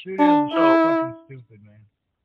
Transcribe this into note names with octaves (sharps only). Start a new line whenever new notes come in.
D4
E4